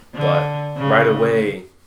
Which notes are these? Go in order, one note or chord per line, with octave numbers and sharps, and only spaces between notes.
D3
C#3